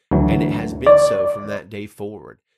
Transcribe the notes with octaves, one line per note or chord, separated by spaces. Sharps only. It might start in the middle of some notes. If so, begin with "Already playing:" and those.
D2 E3 F#3
C#5 D5